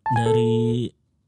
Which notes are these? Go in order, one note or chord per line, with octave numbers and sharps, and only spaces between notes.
A5
G#5
A4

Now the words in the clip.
Dari